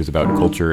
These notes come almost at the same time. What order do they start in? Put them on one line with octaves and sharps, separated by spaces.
G2 G3 D#3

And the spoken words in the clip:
is about culture.